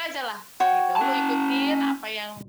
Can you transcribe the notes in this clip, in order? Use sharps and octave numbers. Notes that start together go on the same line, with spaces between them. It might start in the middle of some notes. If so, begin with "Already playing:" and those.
F#4 C#5 G5
C#4 A5